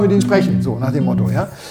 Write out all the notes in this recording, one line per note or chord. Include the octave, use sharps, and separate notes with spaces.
A#2
B3
F#3
A#2
A#2
B3
F#3
A#2